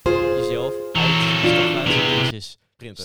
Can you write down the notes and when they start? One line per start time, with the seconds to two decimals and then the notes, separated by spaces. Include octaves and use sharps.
0.06 F4 G#4 C5
0.96 E3 F#3 A4
1.43 D4 F4
1.87 C3 B3 E4 G#4